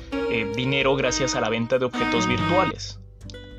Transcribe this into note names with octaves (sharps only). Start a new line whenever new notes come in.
C#4 A#4
A#4
D#4
B3 D#4
F#3
E3 D#4